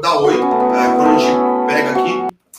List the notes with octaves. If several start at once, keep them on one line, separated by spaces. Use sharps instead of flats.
F#4
B3
C#4
A3
B3
E4
F#4
E4
B3
A3
B3
C#4
F#4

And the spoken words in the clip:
Da Oi. É, quando a gente pega aqui,